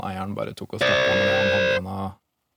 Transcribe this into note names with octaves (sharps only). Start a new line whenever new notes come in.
C5 D5